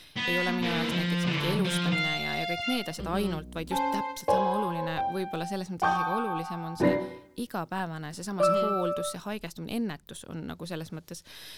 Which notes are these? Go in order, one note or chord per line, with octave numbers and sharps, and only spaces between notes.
B3
E3 A#3
F3
D3 E3
F3
F5
B1
C#4 C5 G#5 A5
C5 C#5 G#5 B5
G5
F#5 G5 A5 C#6 D#6 G6
C2 F#3 D4 B4 A#6 C7
D5 D6 E6